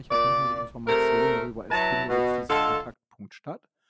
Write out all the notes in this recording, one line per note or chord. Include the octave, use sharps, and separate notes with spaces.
A#2 D5
C3 A3 A#4
F#3 E4 B4 A5 A#5
B2
D3 G#3 F4 A4